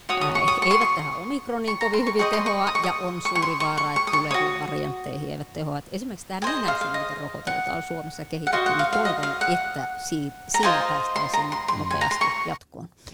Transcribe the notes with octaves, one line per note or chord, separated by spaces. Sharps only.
F#4 C#5 D#6
D#6
C#6
D#6
C#6
C6
C#6
C#6
A#5
C6
C#6
G#4 C5 D#5 C#6
C6
C#6
D#6
C#6
D#6
C#6
C#6
C6
C#6
C#6
C#6
D#6
C#6
F#4 C#5 D#6
G#4 C5 D#5 G#5
F5
F5
D#5
F#5
F#5
F#4 C5 D#5 F5
F#5
F5
F5
D#5
F5
F#5
A#5
F4 C5 D#5 G#5
C6
A#5
C6
C6
G#5
A#5
C6
C#6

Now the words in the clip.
ää, eivät tähän omikroniin kovin hyvin tehoa ja on suuri vaara, että tuleviin variantteihin eivät tehoa. Esimerkiksi tämä nenäsumuterokote, jota on Suomessa kehitetty, niin toivon, että siinä päästäisiin Mm. nopeasti jatkoon.